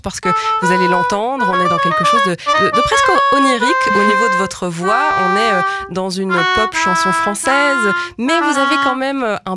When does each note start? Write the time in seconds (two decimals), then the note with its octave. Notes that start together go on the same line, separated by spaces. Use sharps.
0.24 A4
0.43 A4
0.62 B4
1.39 B4
1.52 C#5
1.65 D5
1.78 C#5
1.91 D#5
2.04 D5
2.16 C#5
2.47 D5
2.54 D#5
2.73 D5
2.92 C#5
3.04 C5
3.16 C#5
3.60 B4
3.68 C5
4.84 G4
6.30 F4
6.37 F#4
6.75 E4
7.44 E4
7.52 F4
8.28 E4
8.41 D4
8.54 C#4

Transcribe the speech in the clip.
parce que vous allez l'entendre, on est dans quelque chose de, de, presque onirique au niveau de votre voix. On est euh, dans une pop chanson française, mais vous avez quand même euh, un